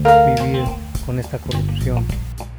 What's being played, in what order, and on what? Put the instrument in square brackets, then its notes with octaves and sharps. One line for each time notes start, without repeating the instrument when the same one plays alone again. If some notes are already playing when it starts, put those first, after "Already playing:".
[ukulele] A#4 [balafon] F5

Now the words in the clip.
vivir con esta corrupción.